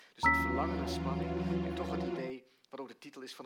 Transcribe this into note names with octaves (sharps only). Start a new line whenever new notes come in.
D#2 E3 F#3 C#4 F4 A#5 E6 B6